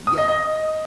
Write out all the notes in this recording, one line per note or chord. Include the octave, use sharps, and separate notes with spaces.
D#6
D#5
D#5